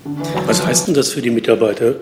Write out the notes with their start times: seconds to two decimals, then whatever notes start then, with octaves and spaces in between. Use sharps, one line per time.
0.05 D3
0.20 E3
0.34 F#3
0.48 F3
0.61 E3